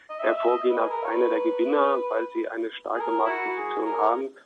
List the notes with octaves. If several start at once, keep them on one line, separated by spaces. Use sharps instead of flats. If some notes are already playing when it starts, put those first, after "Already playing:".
D#5
E5
E5
D#5
B4
G#4
A#4
C#5
B4
G#4
A#4
E4
F#4
G#4
A#4